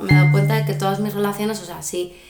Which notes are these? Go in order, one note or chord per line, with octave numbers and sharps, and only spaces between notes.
D3 C7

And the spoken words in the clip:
Me he dado cuenta de que todas mis relaciones, o sea, sí,